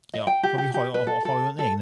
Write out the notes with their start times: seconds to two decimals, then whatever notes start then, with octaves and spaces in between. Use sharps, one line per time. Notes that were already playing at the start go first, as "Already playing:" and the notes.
0.14 D#5
0.27 G5
0.43 G4
0.58 G4
0.74 G4
0.94 B4
1.07 A4
1.25 A4
1.59 A4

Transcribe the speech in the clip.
Ja, for vi har jo, har jo en egen